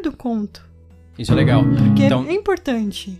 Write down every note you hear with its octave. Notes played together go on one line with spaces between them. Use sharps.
G#1 D2 A2 D#3
D2 B2 C4 C#4
A2 C#3 G#3